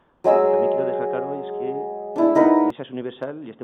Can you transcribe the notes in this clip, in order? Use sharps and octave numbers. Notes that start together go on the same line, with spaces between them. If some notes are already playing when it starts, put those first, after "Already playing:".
F#3 G#3 G#4 E6
D4 E4
D#4 A#4 B4 F#5